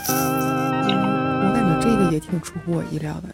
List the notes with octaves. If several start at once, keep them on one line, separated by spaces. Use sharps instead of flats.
C3 D#3 C4 G4 G5 E6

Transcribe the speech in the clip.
嗯，我感觉这个也挺出乎我意料的。